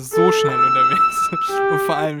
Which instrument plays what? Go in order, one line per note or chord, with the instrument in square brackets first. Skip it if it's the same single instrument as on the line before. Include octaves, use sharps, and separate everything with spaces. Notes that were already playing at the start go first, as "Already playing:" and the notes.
[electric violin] A4
E6
G4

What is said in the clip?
so schnell unterwegs. Und vor allem